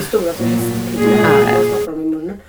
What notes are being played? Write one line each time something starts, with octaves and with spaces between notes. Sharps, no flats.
A#2 F#3
A#2 G#3 G#4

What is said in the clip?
stora som hästpiller Ja, fast ja. man stoppar dem i munnen.